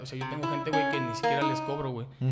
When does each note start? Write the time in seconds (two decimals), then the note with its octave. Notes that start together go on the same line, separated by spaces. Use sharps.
0.21 C3
0.43 E4
0.73 C#4
0.93 E4
1.23 A#3
1.41 D#4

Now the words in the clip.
O sea, yo tengo gente, güey, que ni siquiera les cobro, güey.